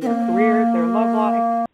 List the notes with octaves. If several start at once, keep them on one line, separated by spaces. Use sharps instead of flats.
C4
A#3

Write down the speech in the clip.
their careers, their love life,